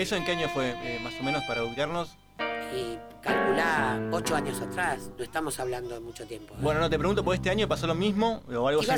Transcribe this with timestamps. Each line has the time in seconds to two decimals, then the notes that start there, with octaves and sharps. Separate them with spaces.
0.14 F4
0.81 E4
1.22 G5
2.39 A#3 D#4 D5 F5
3.28 G3 A3 A#3 C4 C#4 F#4
3.77 A2 A3
4.25 G2 B2
6.54 C2
7.80 F#3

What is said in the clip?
¿Eso en qué año fue, eh, más o menos, para ubicarnos? Y calculá ocho años atrás, no estamos hablando de mucho tiempo. ¿eh? Bueno, no te pregunto, porque este año pasó lo mismo, o algo Y va a